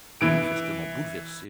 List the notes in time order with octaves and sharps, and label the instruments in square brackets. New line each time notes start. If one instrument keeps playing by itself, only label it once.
[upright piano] E3 D7